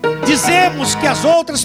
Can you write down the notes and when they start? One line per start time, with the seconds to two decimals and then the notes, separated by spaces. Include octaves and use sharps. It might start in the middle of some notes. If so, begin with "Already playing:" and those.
0.03 D#3 A#4
0.23 F#2 B4
0.43 D#3 F#5
0.63 D#3
0.82 G#2
1.03 D#3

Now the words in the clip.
dizemos que as outras